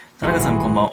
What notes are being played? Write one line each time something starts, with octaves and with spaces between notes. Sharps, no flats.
D#1 G#1 A2 E3 F#4 G#4 C6